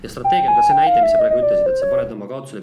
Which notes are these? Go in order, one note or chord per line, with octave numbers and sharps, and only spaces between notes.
G5
G#5
G5
F5
E5
D#5
D#5
D5
C5
C#5